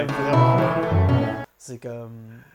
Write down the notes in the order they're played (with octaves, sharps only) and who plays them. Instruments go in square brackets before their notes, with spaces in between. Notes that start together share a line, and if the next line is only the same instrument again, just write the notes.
[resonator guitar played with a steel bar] A2 [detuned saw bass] C#3
[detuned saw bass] B2 [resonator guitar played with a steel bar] E4
[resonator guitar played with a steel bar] A2 [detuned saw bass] E3
[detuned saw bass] E3
[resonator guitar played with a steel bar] A3
[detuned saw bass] F#2
[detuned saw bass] B2 [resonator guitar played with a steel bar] C#4
[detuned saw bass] A2